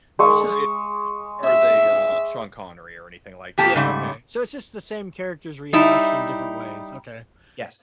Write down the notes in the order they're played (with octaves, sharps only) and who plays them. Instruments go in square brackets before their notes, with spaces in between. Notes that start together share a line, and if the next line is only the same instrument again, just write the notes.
[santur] G#3 C#6 E6
[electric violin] E5
[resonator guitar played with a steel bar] F2 B2 A#3 G4 A4 A5
G#2 C#3 G3 A3
G3 D#4 E4